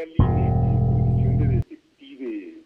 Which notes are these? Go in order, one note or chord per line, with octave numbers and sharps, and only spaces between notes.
E1 G2